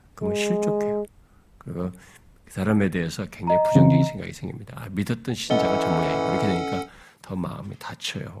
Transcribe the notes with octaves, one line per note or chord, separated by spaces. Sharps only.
G#3
D#5 A#5
C#3 E3 C4
E3 C#4 A4 D#5 F#5 G7